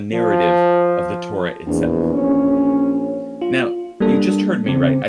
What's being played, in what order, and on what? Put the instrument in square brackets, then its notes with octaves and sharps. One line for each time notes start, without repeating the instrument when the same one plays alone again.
[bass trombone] F3
[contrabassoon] A#1 [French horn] E2
[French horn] C#4
[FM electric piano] F4
G3 A#3 D4 A4
C#3 C4